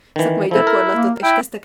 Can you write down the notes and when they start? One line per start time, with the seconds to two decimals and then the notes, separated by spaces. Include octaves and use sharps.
0.16 D#3 E3
0.51 C3 F3 E4 A4
0.67 A#4
0.95 A#3
1.23 E4 G5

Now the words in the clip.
szakmai gyakorlatot, és kezdtek